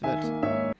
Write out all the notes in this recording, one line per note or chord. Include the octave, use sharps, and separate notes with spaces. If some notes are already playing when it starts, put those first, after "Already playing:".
D#3 E5 G#5
A#3
G#2 C#5 E5